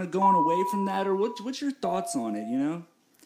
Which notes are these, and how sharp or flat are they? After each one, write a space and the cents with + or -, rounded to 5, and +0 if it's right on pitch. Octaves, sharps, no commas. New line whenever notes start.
B5 -20
F5 -25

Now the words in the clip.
of going away from that, or what, what's your thoughts on it? You know?